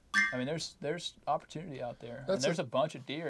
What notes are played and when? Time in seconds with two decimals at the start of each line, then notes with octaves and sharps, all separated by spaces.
0.14 D6 G6 A6 A#6 C7